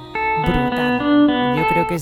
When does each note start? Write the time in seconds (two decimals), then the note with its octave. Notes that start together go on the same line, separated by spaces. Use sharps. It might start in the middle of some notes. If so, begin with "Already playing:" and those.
0.15 A4
0.44 B3
0.72 B3
1.00 D4
1.29 B3
1.57 A4